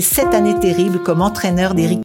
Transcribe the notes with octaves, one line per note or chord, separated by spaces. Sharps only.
F4
A2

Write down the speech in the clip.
sept années terribles comme entraîneur d'Éric